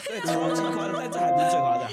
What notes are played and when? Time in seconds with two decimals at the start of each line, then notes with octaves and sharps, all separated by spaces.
0.23 D#3 E3 B3 D#5
1.13 C4 F4 C5 F5